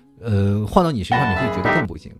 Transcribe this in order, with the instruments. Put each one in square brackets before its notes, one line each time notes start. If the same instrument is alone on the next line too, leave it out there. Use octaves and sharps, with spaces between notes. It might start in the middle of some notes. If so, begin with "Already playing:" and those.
[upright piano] F#1 B5 G7 [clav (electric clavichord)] D2 [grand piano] F#5 A#6 [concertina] A5
[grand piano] G#4 E5
[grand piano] D3 [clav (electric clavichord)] G3 B3 G4 [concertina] D#4 E5